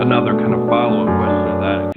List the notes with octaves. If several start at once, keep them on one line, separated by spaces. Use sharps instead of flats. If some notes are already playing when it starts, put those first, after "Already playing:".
Already playing: B2 G#3
D4
A3
B2
D4
A3
F#2
D4
F#2
D4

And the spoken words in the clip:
another kind of follow-up question to that: If